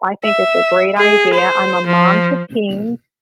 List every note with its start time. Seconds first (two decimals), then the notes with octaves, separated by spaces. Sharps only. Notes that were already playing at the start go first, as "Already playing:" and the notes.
0.25 E5
0.98 G#4
1.34 C5
1.87 F3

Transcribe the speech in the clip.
I think it's a great idea. I'm a mom to teens